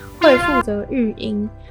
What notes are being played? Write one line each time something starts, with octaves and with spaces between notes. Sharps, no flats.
F4